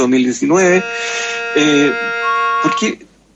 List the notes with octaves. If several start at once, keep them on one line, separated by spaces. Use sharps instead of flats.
A#3
C#6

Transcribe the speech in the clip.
y 2019, eh, porque